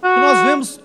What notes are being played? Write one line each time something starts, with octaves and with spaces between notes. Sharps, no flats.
F#4